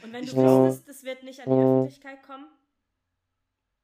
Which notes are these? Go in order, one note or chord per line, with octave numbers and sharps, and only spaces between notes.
C3
C3